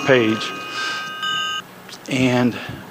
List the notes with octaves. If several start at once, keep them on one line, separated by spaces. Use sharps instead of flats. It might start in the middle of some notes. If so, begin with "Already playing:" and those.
Already playing: D#6 D#7 F7
D#6 G6
D#6 G6
D#6 G6 F#7
F7